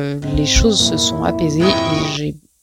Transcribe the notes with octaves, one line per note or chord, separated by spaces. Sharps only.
G#2 C4
F2 A#2 A#3 E4
G#2 C3 G#3 E4 D#5 G5 C#6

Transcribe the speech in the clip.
les choses se sont apaisées et